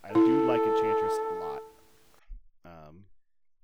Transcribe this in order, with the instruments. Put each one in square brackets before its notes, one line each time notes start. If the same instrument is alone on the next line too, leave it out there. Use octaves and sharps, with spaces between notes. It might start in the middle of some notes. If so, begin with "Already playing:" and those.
[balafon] E4 [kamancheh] A4